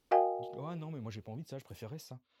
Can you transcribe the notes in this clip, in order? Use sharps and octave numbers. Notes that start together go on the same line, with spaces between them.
F#4 A#4 D#5 F5 G5 G#5